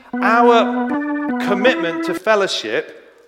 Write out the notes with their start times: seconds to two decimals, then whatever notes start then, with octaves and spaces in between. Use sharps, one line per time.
0.13 B3
0.90 D4
1.29 B3
1.66 E4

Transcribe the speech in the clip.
our commitment to fellowship